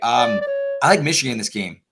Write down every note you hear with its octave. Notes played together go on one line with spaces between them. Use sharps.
D5
D5
C#5